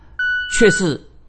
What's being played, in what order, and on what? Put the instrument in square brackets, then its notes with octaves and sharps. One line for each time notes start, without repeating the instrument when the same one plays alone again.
[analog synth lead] F#6